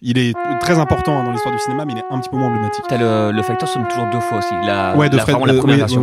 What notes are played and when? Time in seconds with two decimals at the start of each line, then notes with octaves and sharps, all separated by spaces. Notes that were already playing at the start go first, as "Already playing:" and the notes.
0.35 F4
0.85 F#4
1.34 G#4
1.84 F#4
2.34 G#4
2.83 F4
3.33 F#4
3.82 F4